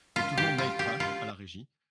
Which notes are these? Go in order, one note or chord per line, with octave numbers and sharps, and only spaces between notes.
F4
G4
F4
G4
F4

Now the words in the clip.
Et toujours Night Crash à la régie,